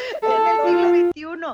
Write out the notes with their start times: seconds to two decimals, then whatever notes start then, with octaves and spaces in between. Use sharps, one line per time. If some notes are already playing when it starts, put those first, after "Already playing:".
0.23 A4
0.64 F4